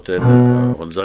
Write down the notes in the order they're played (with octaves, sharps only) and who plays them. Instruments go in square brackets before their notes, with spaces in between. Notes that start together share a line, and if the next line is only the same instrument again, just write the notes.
[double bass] B2